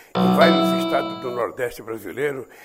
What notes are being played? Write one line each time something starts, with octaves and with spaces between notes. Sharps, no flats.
B1
E4